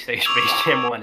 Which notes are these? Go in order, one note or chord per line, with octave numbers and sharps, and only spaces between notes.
C#6 D6 E6 G#6 D7 F7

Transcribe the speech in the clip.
say Space Jam One